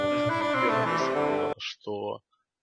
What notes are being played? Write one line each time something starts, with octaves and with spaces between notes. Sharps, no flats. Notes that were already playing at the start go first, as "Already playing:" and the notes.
Already playing: D4
E4
D4
C4
A3
E3
C3
D3